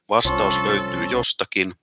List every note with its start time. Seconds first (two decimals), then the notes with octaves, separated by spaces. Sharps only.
0.25 C2 F3 C#4 A4 C#5 C6 C#6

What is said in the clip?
Vastaus löytyy jostakin,